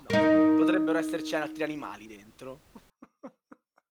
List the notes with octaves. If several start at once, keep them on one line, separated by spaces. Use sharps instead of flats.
D#4 A#4